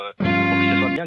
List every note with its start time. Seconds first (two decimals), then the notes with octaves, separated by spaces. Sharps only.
0.20 G2 F3 G3 C#4 F4